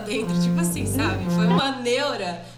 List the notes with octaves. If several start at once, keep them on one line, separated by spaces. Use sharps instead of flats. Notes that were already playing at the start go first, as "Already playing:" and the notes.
F3
G1
F3